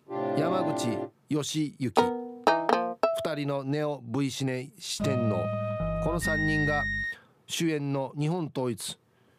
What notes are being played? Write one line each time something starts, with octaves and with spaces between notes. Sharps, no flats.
A2 C3 D4 F4 G4
B3 A#4
E3 D#4
F3 A#3
E5
A2 G3 G#3 D#5
G1 E3
G1 G#3 A#6